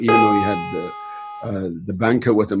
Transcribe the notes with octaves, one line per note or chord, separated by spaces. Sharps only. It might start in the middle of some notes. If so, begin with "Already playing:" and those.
G#4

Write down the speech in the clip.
even though he had the uh, the banker with him.